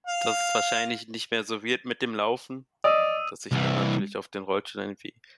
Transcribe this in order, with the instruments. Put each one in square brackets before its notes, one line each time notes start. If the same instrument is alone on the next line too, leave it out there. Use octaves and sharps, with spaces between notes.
[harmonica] F5
[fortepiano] D5 D#5 [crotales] D#6 E6 D#7
[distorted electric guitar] C2 E3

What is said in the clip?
dass es wahrscheinlich nicht mehr so wird mit dem Laufen, dass ich dann natürlich auf den Rollstuhl irgendwie